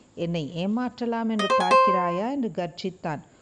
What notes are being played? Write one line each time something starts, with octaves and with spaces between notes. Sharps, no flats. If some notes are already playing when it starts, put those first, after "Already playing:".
D#5
C5
G#5
C5